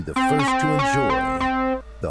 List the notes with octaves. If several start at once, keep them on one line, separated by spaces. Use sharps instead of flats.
C4
C#4
C4
C#4
C4
C4